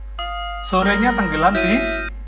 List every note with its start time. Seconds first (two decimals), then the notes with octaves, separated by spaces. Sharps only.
0.19 F5 D#6
0.82 G3 A#4 F6 A#6
1.55 E4 F#4 C#5 E5 G6 D#7